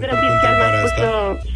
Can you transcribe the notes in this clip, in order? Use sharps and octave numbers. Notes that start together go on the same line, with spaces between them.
E5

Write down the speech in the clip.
încurc cu grăbit, chiar mi-am întrebarea spus asta. să,